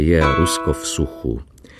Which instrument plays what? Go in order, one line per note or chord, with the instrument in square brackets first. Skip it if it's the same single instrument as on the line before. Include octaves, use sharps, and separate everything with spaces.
[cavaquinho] E4 B4 E5 C#6